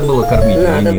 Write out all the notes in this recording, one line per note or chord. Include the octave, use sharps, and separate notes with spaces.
A4
G#5
F5
E5
C#5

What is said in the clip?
было кормить надо или